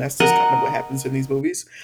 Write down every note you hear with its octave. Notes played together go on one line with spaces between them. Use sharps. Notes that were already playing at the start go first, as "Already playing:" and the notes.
A#4 D#5 F#5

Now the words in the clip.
That's just kind of what happens in these movies.